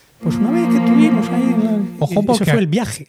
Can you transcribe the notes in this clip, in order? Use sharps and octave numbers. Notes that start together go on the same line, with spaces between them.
F3 A#3